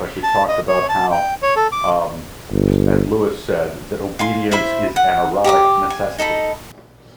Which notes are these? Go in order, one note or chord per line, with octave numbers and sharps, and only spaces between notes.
A5
D#5
C#5
A5
G5
C#5
A4
D6
G1
F5 G#5 C6
E4 C5 E5 B5
F#5
G4 A#5 C#6 D6
G#5
D#4 A4 D#5 B5